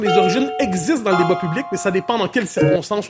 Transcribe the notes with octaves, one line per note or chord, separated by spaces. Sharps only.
A4 F#5 F6 F7 G7
F5 G#5 C6 C#6 D#6 F6
D3 D#4 A#4 C#5